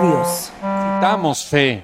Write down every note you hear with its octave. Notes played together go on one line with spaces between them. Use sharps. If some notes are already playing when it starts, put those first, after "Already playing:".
Already playing: F3
G3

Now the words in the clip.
Dios necesitamos fe.